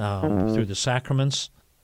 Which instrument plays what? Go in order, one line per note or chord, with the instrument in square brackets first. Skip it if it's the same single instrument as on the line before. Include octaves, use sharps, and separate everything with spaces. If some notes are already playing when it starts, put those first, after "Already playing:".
[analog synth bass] D#3
G#2
F#2
A2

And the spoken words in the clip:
um, through the sacraments,